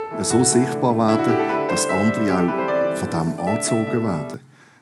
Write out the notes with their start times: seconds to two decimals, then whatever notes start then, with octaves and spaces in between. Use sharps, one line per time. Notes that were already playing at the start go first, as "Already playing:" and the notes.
Already playing: A4
0.11 E3 A3
0.30 A2 F#4
0.51 E3 A3
0.70 D3
0.90 A3
1.08 D3 E4
1.19 F#4
1.29 A3 G4
1.39 A4
1.49 D3 B4
1.69 G3 C5
1.89 D3 E5
2.08 G3
2.29 C3 G4
2.39 A4
2.48 E3 G3 B4
2.58 C5
2.68 C3 D5
2.88 E3 G3
3.07 D3
3.27 A3
3.38 D5
3.47 D3 E5
3.67 A3 E5
3.87 B2 E5
4.06 G3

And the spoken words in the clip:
so sichtbar werden, dass andere auch von dem angezogen werden.